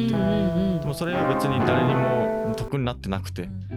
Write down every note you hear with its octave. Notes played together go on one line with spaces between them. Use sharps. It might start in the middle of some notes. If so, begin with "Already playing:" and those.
E3
G#3 C4 C#4 D#4 F4 G4
B2 D#3 E3 F4 F#4 G#4
A3 A4 B4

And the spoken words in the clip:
んうんうん。でもそれは別に誰にも得になってなくて。